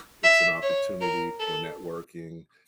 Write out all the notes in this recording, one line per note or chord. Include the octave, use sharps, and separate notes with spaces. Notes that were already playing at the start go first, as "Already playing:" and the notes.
E5
C#5
A#4
A4